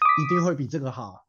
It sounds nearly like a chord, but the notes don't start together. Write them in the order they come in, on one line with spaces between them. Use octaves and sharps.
D#6 D6 B6